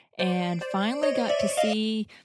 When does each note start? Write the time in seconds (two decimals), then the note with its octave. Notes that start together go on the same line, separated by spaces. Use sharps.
0.19 C5 D5
0.61 C5 D5
1.03 C#5 D#5
1.29 D5 E5
1.57 D#5 F5